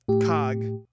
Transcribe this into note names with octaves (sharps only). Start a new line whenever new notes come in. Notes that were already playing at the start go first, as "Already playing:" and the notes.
A2 G4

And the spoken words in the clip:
cog